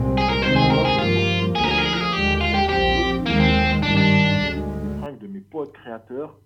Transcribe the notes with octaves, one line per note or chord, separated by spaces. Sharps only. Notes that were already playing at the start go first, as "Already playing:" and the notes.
Already playing: C2 A#2 G#3 C4
G#4
A#4
D2 C3 D#3 G#3 C4 C5
G#4
A#4
G#4
G2 F3 A#3 F4
D2 D3 F3 A#3 G#4
A#4
G#4
A#4
G#4
A#4
G#4
D#2 D3 G#3 G4
F4
G4
A#1 A#2 F3 C4 G4
D#2 D#3 G#3 A#3
C4
G#1 G2 D#3 G3 D4
D4
D2 D3 G#3